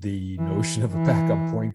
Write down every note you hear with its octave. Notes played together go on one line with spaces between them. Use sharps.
E3
E3